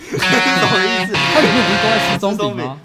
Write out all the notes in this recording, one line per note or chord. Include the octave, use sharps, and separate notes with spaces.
F#3
C#3 F3